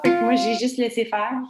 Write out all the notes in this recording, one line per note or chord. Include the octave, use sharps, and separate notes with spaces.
F4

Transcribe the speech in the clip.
Fait que moi, j'ai juste laissé faire.